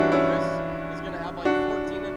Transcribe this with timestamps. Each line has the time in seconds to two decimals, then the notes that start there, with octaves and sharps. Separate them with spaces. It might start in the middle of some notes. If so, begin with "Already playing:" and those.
Already playing: G2 E3 G3 C#4 D4 E4 F#4
0.12 C#4 E4
1.45 D4 F#4